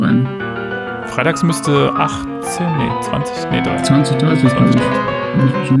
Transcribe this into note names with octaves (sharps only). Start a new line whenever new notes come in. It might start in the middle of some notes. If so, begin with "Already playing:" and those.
G3
G3
A#2 F#6
G3 F6
B3 F#6
A#2 F6
A3 F6
C#3 E6
C#3 D#6
A3 C6
B3 C#6
C#6
C#3 D6
G#3 D#6
C#3
A#3
F3 G5
A#3 G#5
A5
A#2 A#5
B3 B5
G#3
B3
E3
C3 F#5
F3 F5
F3 E5
A#3
C3
C3
C3 D5
C3
G#3 B4
G#3 C5
B2 C#5
B2
D3 C5
F#3 C5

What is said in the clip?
rein. Freitags müsste 18, nee, 20, nee, 3. 20, 30, 20, glaube ich. 30, ja. Habe ich schon